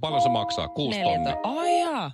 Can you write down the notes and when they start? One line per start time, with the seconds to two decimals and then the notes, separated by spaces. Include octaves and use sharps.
0.09 E4 F5 B5
1.01 F5
1.29 D#4 D#5
1.61 G#4 F5 G5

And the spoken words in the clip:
Paljon se maksaa? Kuusi tonnia. to- Ai jaa.